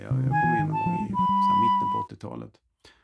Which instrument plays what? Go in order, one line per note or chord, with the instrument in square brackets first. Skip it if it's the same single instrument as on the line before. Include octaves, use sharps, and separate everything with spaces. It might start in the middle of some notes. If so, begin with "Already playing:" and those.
[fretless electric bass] C3
D3
[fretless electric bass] D#3 [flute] G#5
[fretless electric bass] E3
D#3
[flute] A5
[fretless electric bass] F3
G#3
G3
[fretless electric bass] F#3 [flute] B5
[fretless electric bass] G3